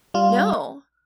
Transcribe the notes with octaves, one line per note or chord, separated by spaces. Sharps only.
G3 F4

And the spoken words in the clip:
No.